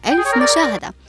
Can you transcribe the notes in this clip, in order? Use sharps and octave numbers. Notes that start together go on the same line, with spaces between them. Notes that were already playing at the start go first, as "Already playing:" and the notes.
G5
G#4
C#5
A#4
D5